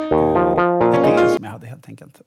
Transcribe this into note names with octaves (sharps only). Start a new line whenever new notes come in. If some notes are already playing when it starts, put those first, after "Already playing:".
Already playing: D#4
D#2
F3
F3
A#2 F4
C#4
G#3 D#4
F4